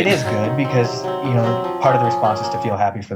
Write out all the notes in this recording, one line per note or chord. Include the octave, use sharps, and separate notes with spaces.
D#3
F#3 C4
D#3
F#3 C4
C3
F#3 C4
C3
F#3 C4
F3
A#3 C#4 G#4
F3
A#3 C#4 G#4
A#3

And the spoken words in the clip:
It is good because, you know, part of the response is to feel happy for